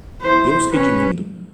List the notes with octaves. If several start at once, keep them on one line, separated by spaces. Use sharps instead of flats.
E4 C5
C#4 B4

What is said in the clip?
Deus redimindo